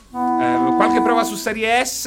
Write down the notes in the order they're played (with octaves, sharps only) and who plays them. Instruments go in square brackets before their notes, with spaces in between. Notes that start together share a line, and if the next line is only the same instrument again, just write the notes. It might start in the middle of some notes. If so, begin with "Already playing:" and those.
[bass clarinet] B3 [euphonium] E4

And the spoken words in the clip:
Eh, qualche prova su Serie S.